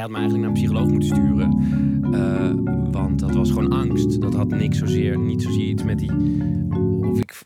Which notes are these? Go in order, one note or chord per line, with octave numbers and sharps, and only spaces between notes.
A2 G#3 C#4 F4
F2 D3 G#3 B3
D3 G#3 D4 F4
D2 C#3 G#3 C#4
D3 F3 G#3 B3
C#3 G#3 C#4
C#3 F#3 B3 F4
A2 F3 A3 C#4 F#4
D2 C#3 F#3 A3
D2 D3 G#3 C#4
D2 C#3 G#3 B3 F4
B2 F#3 C#4 F4
A2 G#3 D4 F#4
G#2 F3 B3
F#2 D3 F#3 A3
F#2 F3 B3 F#4
A2 F#3 B3
G#2 G#3 C#4 F#4
D2 D3 F3 A3
C#3 F3 A3 D4
F#2 C#3 F3 A3
G#2 F3 A3 C#4 F#4
A2 G#3 B3 F#4